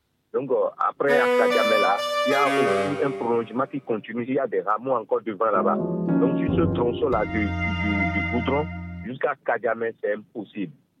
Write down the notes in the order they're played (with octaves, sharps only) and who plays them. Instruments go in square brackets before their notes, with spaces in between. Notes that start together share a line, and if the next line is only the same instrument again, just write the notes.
[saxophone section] B3
D5
D5
G#4
C#3
G2
[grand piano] G#3 E4 F#4 C#5
E3 F3 G#3 B3
D#3 F3 F#3 A#3 C#4 D#4
G1 F2 E3 C4 F4 G4
[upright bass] F2 [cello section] D#4 F5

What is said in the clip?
Donc, euh, après, à Kadjamela, il y a aussi un prolongement qui continue. Il y a des rameaux encore devant là-bas. Donc, sur ce tronçon-là du, du, du goudron jusqu'à Kadjamel, c'est impossible.